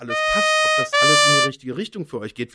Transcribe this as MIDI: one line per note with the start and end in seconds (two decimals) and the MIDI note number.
0.11 0.84 75
0.94 1.45 74